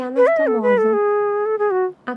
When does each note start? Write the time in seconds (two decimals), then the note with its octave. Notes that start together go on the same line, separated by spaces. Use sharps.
0.17 B4
0.27 E5
0.37 D#5
0.47 A4
0.62 B4
0.78 A4
0.93 G#4
1.46 A4
1.59 G#4
1.71 F#4